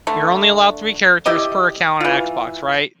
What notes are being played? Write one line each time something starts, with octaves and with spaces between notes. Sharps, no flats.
D3 A3
E4 G4 D5 D#5
E3 F4